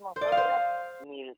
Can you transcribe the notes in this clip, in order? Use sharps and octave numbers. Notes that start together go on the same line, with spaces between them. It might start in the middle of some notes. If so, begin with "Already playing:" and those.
C5
D5
D#6
F5
C5